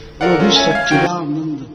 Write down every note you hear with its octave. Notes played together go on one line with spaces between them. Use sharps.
A4 A#4 D5 F5 F#5
C#4 F4 A4 A#4
C#5 E5 G#5
F5 G#6
D#3 F3 C#4 F#4 G5 D7